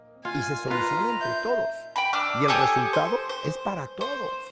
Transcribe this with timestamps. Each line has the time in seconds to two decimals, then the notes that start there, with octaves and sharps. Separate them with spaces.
0.25 F4 G#5
0.70 F4 B4 A#5 C6
1.21 E5 G6
1.96 G5 B5
2.13 D4 D6 E6 F6
2.48 G4 A4 G#5 D#6
2.93 C5
3.29 C5
4.01 C5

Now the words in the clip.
y se soluciona entre todos. Y el resultado es para todos.